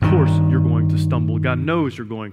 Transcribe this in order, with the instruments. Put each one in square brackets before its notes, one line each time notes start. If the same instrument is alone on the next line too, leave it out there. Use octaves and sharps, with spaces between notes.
[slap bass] G2 D#3